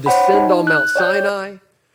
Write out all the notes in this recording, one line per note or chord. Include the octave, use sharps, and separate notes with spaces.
C5 C#5 F#5 G5 B5
D#4
F#6
C#5 D5 G5 G6